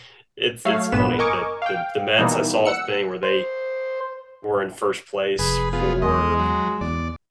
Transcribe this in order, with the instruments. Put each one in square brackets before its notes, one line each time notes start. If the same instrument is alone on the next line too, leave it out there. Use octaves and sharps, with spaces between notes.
[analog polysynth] F#3 A3 C#5 F5
G#1 G2 A#2 B3 B4 E7
A#4 D#5 G#5 C#6 D6
F5 G5
B2 D#3 E3 G3 A#3 D#4
F#5 E6 C#7
[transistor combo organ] C5
[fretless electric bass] F1 [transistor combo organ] G#4 B4
[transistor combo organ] B3 F4 G#4
[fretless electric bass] E2 [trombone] G#3 [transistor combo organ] D#5
[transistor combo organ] F#3
[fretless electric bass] E2 [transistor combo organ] D5